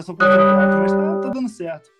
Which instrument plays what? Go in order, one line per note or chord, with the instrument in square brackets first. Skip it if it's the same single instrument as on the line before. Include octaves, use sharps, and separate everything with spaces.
[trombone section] G3 [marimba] C#5 D#6 F#6